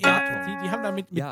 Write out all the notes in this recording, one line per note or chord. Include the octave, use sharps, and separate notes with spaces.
C#4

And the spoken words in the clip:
ihr, Datong. die, die haben da mit, mit Ja.